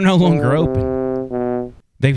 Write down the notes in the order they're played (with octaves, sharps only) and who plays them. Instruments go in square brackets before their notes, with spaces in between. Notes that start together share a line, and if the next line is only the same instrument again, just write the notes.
[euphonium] D3
C3
B2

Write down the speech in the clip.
no longer open. They've